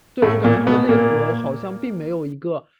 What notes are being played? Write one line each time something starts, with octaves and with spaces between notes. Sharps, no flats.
A2 A3
A#2 A#3
B2 B3
A#2 A#3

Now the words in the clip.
对我感觉他的内核好像并没有一个